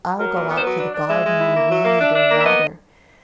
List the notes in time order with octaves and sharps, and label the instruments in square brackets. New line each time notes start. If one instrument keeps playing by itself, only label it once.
[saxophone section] F#3 A#4
A#2
B3
C5
F#3 B4
D4
D4
G#3 E5
G#3
E4
A#3
F#3
A#3
D4
D4
A#3
E5
B3 D#5